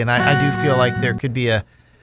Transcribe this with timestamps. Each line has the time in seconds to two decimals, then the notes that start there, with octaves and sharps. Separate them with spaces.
0.17 A2 F#3 A#3 F#4
0.56 F#4
0.96 A2 F#3 A#3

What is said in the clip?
And I, I do feel like there could be a